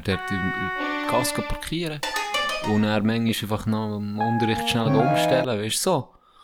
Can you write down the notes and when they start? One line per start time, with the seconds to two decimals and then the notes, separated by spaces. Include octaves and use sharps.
0.12 F#4
0.78 D4
2.03 A5
2.16 G#4
2.34 D5
2.49 D#5
2.64 A#5
4.21 G#5
4.52 A#3
4.85 D3 C4 C#5 G5
5.00 E3 D#4 F5 G#5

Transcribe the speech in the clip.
dort Gas parkieren und er manchmal einfach nach dem Unterricht schnell umstellen, weißt du so.